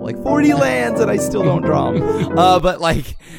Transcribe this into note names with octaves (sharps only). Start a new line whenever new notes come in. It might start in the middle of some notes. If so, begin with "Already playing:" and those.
Already playing: A#2 G3 B3
F2 C3 D#3 E5
F5
D#5
C#5
F2 C3 D#3 D5
D5
C#5
F#2 C#3 E3 C5
B4
G#4
A4
F#2 C#3 E3 B4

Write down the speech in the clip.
Like 40 lands and i still don't draw them uh but like